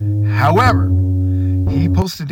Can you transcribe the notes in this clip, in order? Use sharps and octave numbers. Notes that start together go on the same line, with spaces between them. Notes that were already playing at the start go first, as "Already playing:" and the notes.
Already playing: G#2
F#2
F#2